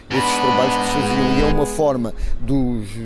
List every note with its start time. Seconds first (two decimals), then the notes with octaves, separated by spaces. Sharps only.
0.11 G#2 B3 D4 B5
0.98 G#3